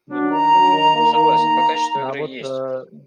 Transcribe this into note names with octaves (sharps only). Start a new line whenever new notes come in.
F#3 D4
D#3 A#5
F#3 D4
D#3
A#3 D#4
D#3 A#5
A#3 D#4